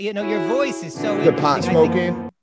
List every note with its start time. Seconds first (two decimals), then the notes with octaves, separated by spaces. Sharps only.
0.19 E4 F#4 G#4 C#5
0.96 A#2 D3 E3 F#3
1.55 F#2 E3 F3 A#3 B3